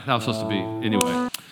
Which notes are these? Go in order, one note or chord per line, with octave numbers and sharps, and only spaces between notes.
A2
B3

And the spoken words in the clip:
That was supposed to be, anyway.